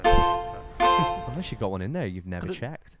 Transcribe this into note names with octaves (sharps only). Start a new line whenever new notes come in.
F4 A4 C5
F4 A4 C5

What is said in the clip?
it. I don't know, but Unless you got one in there, you've never Could it- checked.